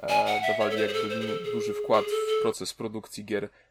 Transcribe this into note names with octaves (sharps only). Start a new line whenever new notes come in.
G#5
F#5
E5
C#5
A4
C5
G#4
A4
C5
G#4
A4
G#4
G#4
A4
A4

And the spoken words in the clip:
dawali jakby duży wkład w proces produkcji gier,